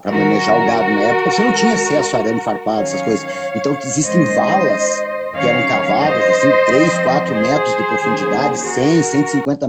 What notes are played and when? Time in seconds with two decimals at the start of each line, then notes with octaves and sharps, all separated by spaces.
0.10 D#3 F#3 C#4 F#4 A#4
1.42 C3 D#3 G#3 C#4
2.73 D#3 F#3 C#4 C#5 F5
4.04 D#3 G#3 C#4 C5 D#5
5.36 D#3 F#3 C#4 C#5 F5
6.01 C5 D#5
6.67 F3 C4
7.32 G#4 C5
7.98 D#3 A#3 C#4
8.63 F#4 A#4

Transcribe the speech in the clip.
para manejar o gado. Na época você não tinha acesso a arame farpado, essas coisas. Então existem valas que eram cavadas, assim, 3, 4 metros de profundidade, 100, 150